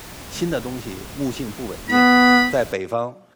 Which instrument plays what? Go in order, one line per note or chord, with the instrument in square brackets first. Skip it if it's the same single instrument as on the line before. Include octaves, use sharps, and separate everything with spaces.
[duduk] B3 [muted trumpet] B5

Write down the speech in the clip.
新的东西木性不稳定，在北方